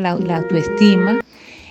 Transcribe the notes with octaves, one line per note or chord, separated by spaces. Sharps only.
F#3 A#4
F4
F#3
G#3
G#3